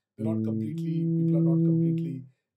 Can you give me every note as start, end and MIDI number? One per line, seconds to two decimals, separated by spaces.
0.20 0.65 45
0.73 2.22 52